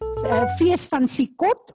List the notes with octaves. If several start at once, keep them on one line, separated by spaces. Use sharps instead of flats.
B1 A4
A2 A4
C5
F#2 B4
F#5
F#2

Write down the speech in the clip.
uh, fees van Sikot.